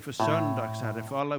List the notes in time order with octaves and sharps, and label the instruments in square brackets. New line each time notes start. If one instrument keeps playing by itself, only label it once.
[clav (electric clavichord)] A2